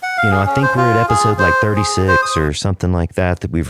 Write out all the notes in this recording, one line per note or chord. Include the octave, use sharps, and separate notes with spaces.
F#5
F5
G#4
C#4
C5
F4
G#4
C5
G#4
C5
D#6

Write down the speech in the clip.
You know, I think we're at episode like 36 or something like that that we've